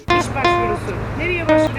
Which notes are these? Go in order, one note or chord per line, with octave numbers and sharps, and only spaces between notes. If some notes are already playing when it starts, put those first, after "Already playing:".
F4
F4
D#4